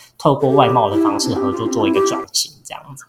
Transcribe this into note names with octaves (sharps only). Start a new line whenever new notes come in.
A4
G4
E4
D4
C4
G4
F4
C4
E4
G4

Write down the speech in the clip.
透过外贸的方式合作，做一个转型这样子。